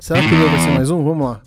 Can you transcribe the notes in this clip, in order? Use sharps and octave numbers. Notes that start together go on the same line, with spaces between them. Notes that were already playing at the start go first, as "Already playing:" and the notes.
C3
D#3
A2
E2